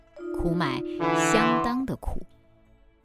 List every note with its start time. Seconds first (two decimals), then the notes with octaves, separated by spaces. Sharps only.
0.16 D#4 F4 D5
0.99 D3 E3
1.37 F#5 C6 D6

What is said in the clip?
苦买相当的苦。